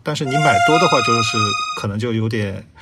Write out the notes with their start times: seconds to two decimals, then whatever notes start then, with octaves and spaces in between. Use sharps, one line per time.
0.24 F5
0.67 D#6